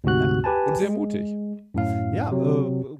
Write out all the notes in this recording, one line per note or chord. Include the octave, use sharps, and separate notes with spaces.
D2 G#2 C3 F#4 F#6
G4 B4 G#5 A5
G#3
F#2 A2 F5
C3 F#3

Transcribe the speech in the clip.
Ja. Und sehr mutig. Ja, äh,